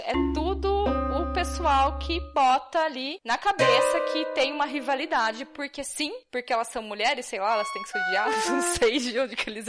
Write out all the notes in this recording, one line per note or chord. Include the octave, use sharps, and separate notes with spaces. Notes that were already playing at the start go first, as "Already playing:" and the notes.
C#2 C#4 E4 F4
C4 D4 C#5 D#6
D#4 B4 C5 D5
C#6
F#5
A4
F4